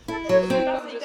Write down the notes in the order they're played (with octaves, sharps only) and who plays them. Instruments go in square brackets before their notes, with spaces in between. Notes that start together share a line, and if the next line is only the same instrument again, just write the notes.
[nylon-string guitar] E4 [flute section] A4
[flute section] D#5
[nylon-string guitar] F#3 [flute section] C#5
[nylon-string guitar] C4 [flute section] C5